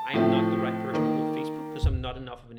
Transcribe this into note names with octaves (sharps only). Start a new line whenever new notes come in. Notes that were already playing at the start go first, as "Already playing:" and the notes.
Already playing: A5
A2 F3 A3 C4
D#3 A#3